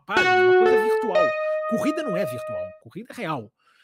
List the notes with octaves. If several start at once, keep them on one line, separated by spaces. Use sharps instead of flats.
F#4
A4
D#5